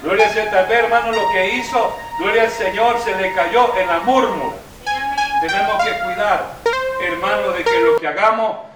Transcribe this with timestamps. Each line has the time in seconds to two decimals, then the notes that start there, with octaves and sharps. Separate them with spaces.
0.19 G#5
1.13 A#5
4.86 G#5
5.18 G#5
5.48 G5
5.79 F5
6.66 A#4
6.73 C5
7.66 A#4